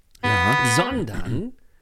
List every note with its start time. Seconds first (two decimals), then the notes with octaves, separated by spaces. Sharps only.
0.24 B3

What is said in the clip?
Ja. sondern,